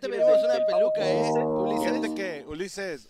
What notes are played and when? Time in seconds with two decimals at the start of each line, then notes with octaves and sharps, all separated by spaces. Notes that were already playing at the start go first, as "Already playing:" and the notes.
0.20 D#5
0.97 D#2